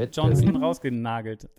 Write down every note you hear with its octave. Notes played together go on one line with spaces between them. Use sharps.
B2
C#3
A#2
G3
C4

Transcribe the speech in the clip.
Johnson rausgenagelt